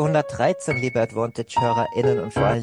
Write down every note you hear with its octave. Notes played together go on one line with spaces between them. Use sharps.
C#5
C#7
A#5
G#4
C#2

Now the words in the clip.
113, liebe Advantage-HörerInnen und vor allem